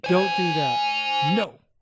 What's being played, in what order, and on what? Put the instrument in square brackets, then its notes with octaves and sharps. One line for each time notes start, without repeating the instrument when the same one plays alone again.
[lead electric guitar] C5 G#5